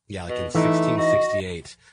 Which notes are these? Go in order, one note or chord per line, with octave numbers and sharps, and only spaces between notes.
B2
E3 A3 D#4
F#4 D#5